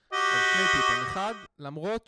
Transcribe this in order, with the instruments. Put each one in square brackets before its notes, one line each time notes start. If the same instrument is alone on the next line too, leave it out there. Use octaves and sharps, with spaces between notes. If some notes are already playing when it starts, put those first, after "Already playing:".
[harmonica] F#4 G4 D#5